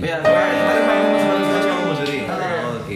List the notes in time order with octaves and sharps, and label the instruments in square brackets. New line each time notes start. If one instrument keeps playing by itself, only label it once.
[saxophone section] G3 D4 [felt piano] D#5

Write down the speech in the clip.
Iya, kemarin Kemarin kita manggung main- sama Suri. Oh, sama Suri. Ah, Oh, oke.